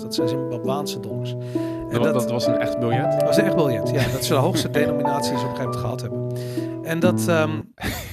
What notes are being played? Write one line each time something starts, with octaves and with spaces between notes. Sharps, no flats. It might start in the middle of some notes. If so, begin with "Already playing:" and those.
Already playing: A3
E4 B4
G3
B2
E4
A3 D5
D5
D4 E5
D3 G5
E5
D5
E5
E4
B2
B2
B3 D5
A5
B3
B5
B2 D6
B2
E4
A2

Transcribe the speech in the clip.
Dat zijn Zimbabwaanse dollars. En Dat, dat was een echt biljet? dat is een echt biljet. Ja, dat is de hoogste denominatie die ze op een gegeven moment gehad hebben. En dat, ehm,